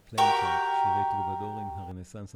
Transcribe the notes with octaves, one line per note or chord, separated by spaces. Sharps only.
F#4 G4 A#4 G5